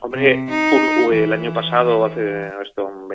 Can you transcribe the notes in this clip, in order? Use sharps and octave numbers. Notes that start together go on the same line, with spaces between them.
C3
D#4
E3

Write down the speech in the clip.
Hombre, el año pasado, hace, esto,